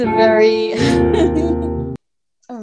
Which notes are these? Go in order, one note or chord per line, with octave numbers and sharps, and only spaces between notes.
A3 F4 A4
D#2 C3 F4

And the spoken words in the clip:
a very a